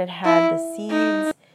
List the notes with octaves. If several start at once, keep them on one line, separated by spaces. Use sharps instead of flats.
E4
D#4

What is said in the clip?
it had the seeds,